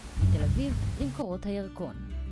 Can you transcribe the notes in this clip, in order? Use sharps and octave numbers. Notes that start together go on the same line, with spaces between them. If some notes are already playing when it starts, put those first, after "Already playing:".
G#1 F#2
C2 F#2
D#3 C4
G#1 D#2
D2 G2
C#3